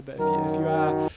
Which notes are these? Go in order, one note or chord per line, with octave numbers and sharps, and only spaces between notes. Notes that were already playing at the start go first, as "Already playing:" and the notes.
F#2 D#3 F#3 A#4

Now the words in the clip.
But if you if you are